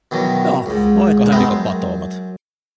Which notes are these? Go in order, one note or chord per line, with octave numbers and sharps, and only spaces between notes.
B2 D#3 E3 F#3
C#2 G#2
G#3 B3 C4 D#4 C5
F#2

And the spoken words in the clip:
Joo, voittajana. Kahden viikon patoumat.